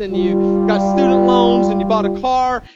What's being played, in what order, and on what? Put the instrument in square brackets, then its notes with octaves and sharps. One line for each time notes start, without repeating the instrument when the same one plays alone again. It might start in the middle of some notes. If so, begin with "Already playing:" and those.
[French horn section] G3 F4